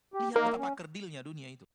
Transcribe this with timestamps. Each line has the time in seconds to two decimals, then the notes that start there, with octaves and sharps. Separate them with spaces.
0.14 G4
0.35 A#3 D#4
0.58 C#4